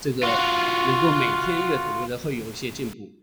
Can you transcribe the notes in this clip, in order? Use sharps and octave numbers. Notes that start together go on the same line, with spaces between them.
F4 F#4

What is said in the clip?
这个。能够每天阅读，然后有一些进步。